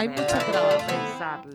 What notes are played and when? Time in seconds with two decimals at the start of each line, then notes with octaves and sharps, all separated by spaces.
0.17 D3 G4
0.28 F4
0.35 D3 E4
0.52 A3 D4 F4
0.71 A3
0.79 F4
0.88 B3 C4 E4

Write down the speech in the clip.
Hay mucho de trabajo. pensarlo.